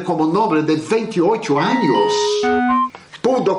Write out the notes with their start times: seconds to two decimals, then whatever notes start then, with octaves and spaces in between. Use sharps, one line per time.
1.58 A#5 B6
1.95 G#4 B5
2.43 B3 F#5
2.68 C6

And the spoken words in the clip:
como um homem de 28 anos pudo